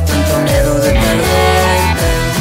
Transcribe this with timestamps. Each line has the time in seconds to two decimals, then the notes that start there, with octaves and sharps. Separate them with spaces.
0.07 D#5
0.47 C#5
0.95 A2
1.20 A4 B4 C#5 F#5 G#5
1.64 E5 A5 A#5